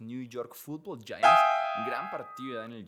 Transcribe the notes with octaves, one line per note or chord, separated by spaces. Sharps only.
E5 F5 G5 G#5 D#6